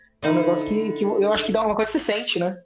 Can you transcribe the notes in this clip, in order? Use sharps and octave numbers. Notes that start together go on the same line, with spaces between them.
D3 D#4 E4